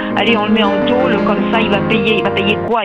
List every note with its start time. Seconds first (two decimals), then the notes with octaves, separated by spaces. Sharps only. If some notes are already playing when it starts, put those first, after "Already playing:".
Already playing: G#3 C4 D#4
0.10 A#2
0.29 G#3
0.47 A#3
0.64 D4
0.82 G#2
1.00 F3
1.18 G#3
1.36 C4
1.54 F2
1.72 D#3
1.90 A#3
2.08 F4
2.26 G2
2.43 F3